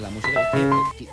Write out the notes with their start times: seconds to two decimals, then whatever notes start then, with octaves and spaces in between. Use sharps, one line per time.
0.24 B6
0.36 E5
0.53 C#3
0.72 C6